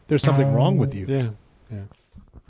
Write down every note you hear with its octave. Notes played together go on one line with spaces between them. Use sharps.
C#3